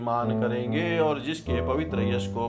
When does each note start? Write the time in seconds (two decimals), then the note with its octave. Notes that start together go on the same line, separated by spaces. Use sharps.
0.22 A2
0.64 A2
1.47 E2
1.89 G2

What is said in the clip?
मान करेंगे और जिसके पवित्र यश को